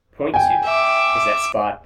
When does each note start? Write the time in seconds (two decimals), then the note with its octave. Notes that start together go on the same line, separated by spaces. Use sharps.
0.34 G5 G#5
0.65 E5 D6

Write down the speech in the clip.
point to? Is that spot